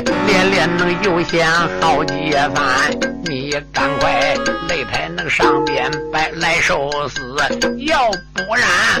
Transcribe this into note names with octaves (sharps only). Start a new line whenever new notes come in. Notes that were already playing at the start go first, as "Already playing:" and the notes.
A1 B2 F#3 D4 A5
F#2 C#4 F#4
C#4 C#5
G#4
D#4 F4 A#4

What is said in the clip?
连连能又想好几番，你赶快擂台那个上边摆来受死，要不然